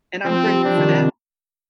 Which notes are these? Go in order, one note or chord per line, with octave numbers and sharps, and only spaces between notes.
F3 C4
G3
F3 D4
D#3
C3